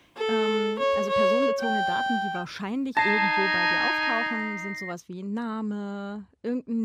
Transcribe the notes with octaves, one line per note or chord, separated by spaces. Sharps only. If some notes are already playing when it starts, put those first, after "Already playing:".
A4
C#5
C#5
G5
D#4 G#5 A5 A#6 C7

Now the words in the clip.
ähm, also personenbezogene Daten, die wahrscheinlich irgendwo bei dir auftauchen, sind sowas wie Name, irgendein